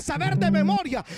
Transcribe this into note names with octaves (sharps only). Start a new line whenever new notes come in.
D#3
C3
C#3
G3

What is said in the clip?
saber de memoria.